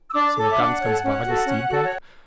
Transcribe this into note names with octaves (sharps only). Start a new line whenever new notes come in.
E6
D4 D6
A4 C#5
E5
D4 F#5
A4 C#5
C#4 F#5
F#4 A4
C#4
F#4 A4
C#5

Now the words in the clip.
So ganz, ganz vage Steampunk.